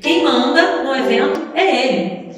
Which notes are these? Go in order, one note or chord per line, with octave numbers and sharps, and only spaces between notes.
B4 D5 A5 A#5
G3 G4 B4 E5 F#5 A5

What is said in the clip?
Quem manda no evento é Ele.